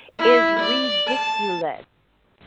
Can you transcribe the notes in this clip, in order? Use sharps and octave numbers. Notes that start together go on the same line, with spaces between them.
E4
D5
A5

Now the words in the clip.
is ridiculous.